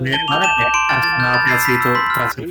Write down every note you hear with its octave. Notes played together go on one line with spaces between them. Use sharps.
A5 G7
D6 G6 F7
A5 E7
D6 G6
C6 D7
F6 A6
C6 A6
F6 G6
B5 A6
E6 G6 C7
B5 B6
E6 G6
C6 B6
F6